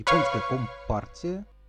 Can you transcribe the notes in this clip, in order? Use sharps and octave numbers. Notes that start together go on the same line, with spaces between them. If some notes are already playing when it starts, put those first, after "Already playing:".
B4 C#5 F5 C#6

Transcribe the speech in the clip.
японская компартия,